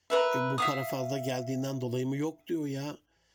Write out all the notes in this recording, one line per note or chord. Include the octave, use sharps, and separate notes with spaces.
A#4 B4 E5
E5 F5 D#6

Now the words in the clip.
e, bu para fazla geldiğinden dolayı mı yok diyor ya.